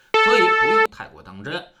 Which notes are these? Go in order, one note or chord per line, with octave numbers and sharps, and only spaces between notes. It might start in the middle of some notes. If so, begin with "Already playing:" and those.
A4